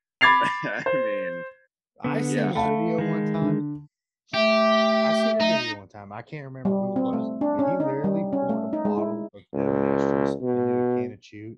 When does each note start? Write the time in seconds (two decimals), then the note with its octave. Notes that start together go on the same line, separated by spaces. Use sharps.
0.21 B5 D6 G#6 A6 C7 F7
0.86 C5
2.04 D3 B3
2.55 A3 F5 A5 B5
2.98 D#3 G#3
3.42 D3
4.34 A3 G4 E5
5.40 D#4
6.65 G3
6.96 C4
7.13 A3
7.41 D4
7.59 C#4
7.80 D#4
8.04 G3
8.33 C#4
8.49 A3
8.73 D#4
8.85 G#3
8.98 E4
9.53 C#2
10.41 B2